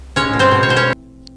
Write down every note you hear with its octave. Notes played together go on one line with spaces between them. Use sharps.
G#3 C#4 C#5
B2
C4 C5
B2
C#5
B2 C5
C#4 C#5